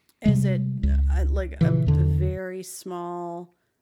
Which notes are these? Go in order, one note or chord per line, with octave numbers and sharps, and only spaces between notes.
C3 G3 G#3
C#2
A#2 C#3 E3
E2 D3